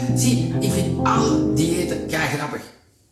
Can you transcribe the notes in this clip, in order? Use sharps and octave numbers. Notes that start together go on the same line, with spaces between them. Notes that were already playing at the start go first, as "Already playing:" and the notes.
Already playing: B2 C4
B1
C4
E3
C3
F2
C3
C4
D#2
D#3
G#3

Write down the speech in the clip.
Zie, ik vind alle diëten kei grappig.